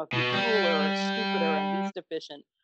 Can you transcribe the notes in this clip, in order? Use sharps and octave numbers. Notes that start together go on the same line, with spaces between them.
B2
G3